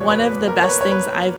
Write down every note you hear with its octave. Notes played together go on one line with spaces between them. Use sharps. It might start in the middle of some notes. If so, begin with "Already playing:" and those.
Already playing: F#1 E2 B2 C#5 D5
B4
B4
A#4
C#5
B4
C#5
B4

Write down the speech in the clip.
one of the best things I've